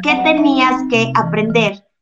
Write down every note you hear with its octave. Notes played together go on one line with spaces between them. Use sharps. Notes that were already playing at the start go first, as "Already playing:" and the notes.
Already playing: F#3
C4 F#5
D#4 E5
C4
C3
E3
E3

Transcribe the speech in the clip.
qué tenías que aprender.